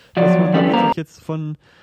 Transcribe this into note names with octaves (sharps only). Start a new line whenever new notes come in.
F3 F#3 D5
F3 G3 C#4 A4 B4
A#3 A#4 C5 A#5